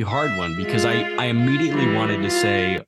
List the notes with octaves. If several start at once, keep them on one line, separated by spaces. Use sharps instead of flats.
E5
G#3 F4
F4
E3 G3
F4